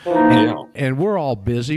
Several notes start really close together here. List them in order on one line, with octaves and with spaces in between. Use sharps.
F3 E3 D#4 A#3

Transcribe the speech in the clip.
And, yeah. and we're all busy.